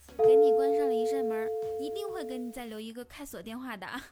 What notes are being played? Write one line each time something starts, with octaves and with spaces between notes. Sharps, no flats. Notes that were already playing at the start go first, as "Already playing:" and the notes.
A4 F5